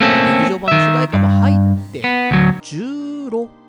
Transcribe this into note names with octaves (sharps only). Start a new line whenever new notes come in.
A3 A#3 C4 C#4 A4
D#3 E5
G2
B3
D2 F#3